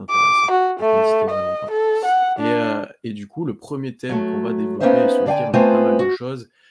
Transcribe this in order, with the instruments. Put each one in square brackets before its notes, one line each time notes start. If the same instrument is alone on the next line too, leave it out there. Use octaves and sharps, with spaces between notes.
[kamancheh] D6
F#4
A3
D#5
A4
F#5
D4
[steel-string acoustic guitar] F#3 A3
A#3 B3 C#4 D#4 C5 E5
D3 D5 F5 G5 G#5
A3 B3 C4 F4 C5 G#5
F#4